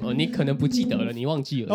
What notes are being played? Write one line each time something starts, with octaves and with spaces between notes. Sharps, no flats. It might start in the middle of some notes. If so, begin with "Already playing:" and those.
A3
B3
A3
C4
B3
A3
G3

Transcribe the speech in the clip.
哦，你可能不记得了，你忘记了。